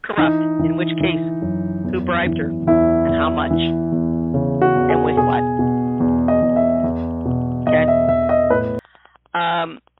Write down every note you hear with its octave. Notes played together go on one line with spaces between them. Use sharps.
E3 D#4
E3
E3
F#2
E2
E3
E2 E4
E2
E3
E2
C#3
F#4
E2
G#4
B2 G#4
B2
E2
D#5
E2
E5
E2
B2
E2 D#5
E5
E2 E5
D#5
A2 B4